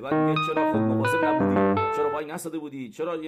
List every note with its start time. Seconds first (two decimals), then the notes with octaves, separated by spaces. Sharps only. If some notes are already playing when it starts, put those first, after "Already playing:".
0.11 D#3
0.36 D#6
0.57 D#4
0.74 A2
1.05 B4
1.23 D#4
1.40 G2
1.56 G2
1.77 A4